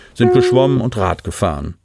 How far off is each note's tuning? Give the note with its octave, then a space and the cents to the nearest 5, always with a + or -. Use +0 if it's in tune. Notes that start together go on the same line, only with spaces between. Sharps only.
F#4 -35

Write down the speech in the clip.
sind geschwommen und Rad gefahren.